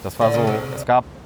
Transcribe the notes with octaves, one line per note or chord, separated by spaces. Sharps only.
D3
C#3
C3